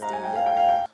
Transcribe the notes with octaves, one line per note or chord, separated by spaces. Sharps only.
A#5
G#5
G5
F5
G5
F5
G5